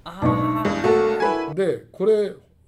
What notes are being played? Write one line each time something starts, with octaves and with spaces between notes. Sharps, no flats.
B1 G#2 D4 C#6
E2 G2 G#3
B1 A3 F#4 A4 A#4 F#5
E4 B4 G#5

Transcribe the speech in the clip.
ああはいはい」でこれ